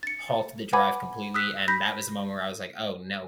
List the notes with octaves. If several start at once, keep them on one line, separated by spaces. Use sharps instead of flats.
A6 C#7
B4 F#5 G#5 B5 D6 G#6
D#6 E6 F#6 B6
B5 G6 A#6 B6